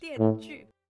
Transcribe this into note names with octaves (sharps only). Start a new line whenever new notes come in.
A2